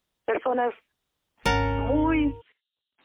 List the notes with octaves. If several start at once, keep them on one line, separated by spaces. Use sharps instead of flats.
G#1 C#2 C#4 A#4 F#5 A5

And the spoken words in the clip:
personas muy